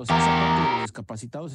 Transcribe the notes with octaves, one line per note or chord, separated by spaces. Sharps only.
E2 G4 A#4 A#5